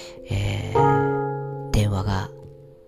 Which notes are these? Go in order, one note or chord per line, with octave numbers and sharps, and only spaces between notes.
C#3 G#4 A#4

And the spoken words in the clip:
えー、電話が